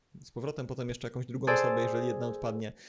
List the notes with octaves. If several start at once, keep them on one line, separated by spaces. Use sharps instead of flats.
G#4 A4 C5 D5